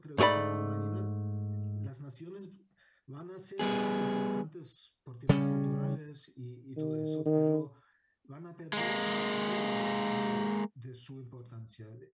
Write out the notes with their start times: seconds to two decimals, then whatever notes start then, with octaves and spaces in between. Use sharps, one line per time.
0.18 G#2 A3 G#4 D5 B5
3.59 G3 B3 G#4
5.29 C#3 G3 C#4
6.76 D#3
7.25 D#3
8.73 G#3 A#3